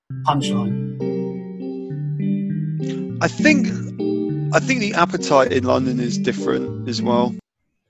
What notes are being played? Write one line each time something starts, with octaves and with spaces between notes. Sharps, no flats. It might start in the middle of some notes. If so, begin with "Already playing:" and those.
C3
G3 D4 A4
C3
F#3 C4 G4 A#4
F#3
C4 G4
D3
G3 D4
D#3
F#3 C4 G4
A#2
F#3 A3 D4
A#2
A3 D#4 G4
D3
F#3 C4
F#3
C4 F#4 A#4
G2
D3 A3
G3
D4 G4 A#4
A2
F#3 A3